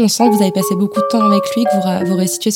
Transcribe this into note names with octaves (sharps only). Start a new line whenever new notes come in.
G#5
G#4 A5
G#4 C#6
C#5 D6
D6
C#5 C#6
D5 F#5
F4